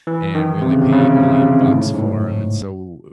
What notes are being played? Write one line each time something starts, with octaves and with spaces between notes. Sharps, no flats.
E3
D#3
C3
C#3
C3
C#3
C3
C#3
C3
C#3
C3
G#2
A2
G#2
A2